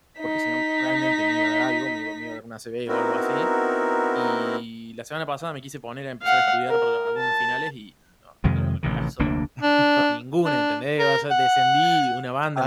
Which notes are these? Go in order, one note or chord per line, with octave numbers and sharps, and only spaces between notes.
D#4 B6
B3 C4 D#4 E4 F#4 A#4
F5 F#5
A#4
A5
F2 C3 D#3 G#3
A1 C3 D#3
F1 D2 A#3 D4
D4
D4
A#4
F#5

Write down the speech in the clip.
porque si no realmente me iba a dar algo, me iba, me iba a dar una CB o algo así. Y la semana pasada me quise poner a empezar a estudiar para algunos finales y no, no, caso ninguna, ¿entendés? O sea, descendí una banda.